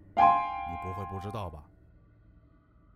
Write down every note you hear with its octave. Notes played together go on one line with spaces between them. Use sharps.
F5 G5 G#5 C6